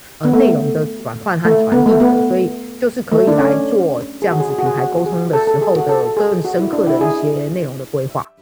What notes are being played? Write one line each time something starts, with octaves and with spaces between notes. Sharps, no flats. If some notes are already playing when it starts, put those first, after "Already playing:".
B3
A3
A3
B3
A3
B3
A3
D4
C#4
G#4
F#4
G#4
G#4
F#4
G#4
F#4
F#4
G#4
A4
A4
G#4
F#4
A4
G#4
F#4
E4
D4
E4
G#4